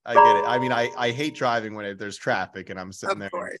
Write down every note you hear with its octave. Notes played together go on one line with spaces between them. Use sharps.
G#4 D5 A#5 B5